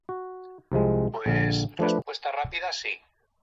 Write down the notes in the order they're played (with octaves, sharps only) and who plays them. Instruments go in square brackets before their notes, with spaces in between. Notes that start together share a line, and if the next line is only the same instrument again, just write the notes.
[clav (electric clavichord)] F#4
C2 C3 F3 G#3
A#1 D3 F5
F3 A3 D4 B4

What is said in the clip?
Pues respuesta rápida, sí.